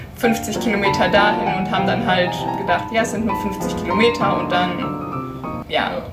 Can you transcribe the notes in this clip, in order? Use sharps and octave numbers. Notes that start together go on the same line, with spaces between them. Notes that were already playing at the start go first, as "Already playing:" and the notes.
D3 F5 G5
F#3 A#3 D4 F4
D3 A5 B5
F#3 A#3 D4 F4 G5 A5
E2 F#5 G#5
B2 G3 C4 E4 F5 G5
E2 D#5 F5
G#5 A#5
B2 G3 C4 E4 A5
G#5 A#5
G#2 A5 B5
F3 G#3 B3
G#2 A5 B5
F3 G#3 B3
G2 A#5 C6
D3 F#3 A#3 D#4 C6 D6
G2 C6 D6
D3 F#3 A#3 D#4 D6 E6
D#6
C3 D6 E6
F3 A#3 D#4 C#6 D#6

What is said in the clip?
50 Kilometer dahin und haben dann halt gedacht, ja, es sind nur 50 Kilometer und dann, ja.